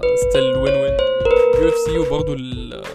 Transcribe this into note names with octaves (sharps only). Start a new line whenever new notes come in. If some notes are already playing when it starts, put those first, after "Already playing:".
B4
C5
C#5
C5
A#4
B4
A#4
B4